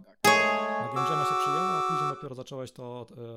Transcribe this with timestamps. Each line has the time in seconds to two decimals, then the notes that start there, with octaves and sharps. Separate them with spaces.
0.24 G#3 A3 G#4 C#5
0.96 F#4 D6 E6